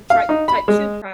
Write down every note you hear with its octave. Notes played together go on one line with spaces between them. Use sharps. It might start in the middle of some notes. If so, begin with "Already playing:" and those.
F5
D#4
B5
G#3